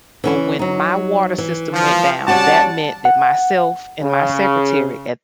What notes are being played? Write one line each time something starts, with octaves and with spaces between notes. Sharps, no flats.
E3 C#4 E4
F#3 D#4
E3
F3
G3 C#4 F#4 D5 F#5 A5
F#5
C#3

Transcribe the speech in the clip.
Well, when my water system went down, that meant that myself and my secretary, at